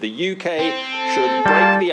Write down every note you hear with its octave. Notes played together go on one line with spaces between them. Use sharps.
C4
A4
G3 A#3 F4 A5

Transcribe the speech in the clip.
the UK should break the